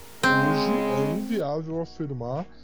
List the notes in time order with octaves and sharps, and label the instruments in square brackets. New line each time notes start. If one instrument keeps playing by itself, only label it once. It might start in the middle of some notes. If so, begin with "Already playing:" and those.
[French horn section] C#3 G#3 [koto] C4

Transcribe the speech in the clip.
Hoje é inviável afirmar